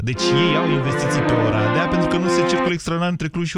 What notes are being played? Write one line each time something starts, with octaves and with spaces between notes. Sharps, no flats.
F3 G#3 C4 F4
D3 F3 B3 D4
D#4
F3 C4 D4
D#4
F3 C4 F4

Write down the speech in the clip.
Deci ei au investiții pe Oradea pentru că nu se circulă extraordinar între Cluj și